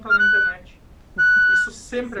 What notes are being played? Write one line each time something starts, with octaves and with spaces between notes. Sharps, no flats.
F6
F#6
F#6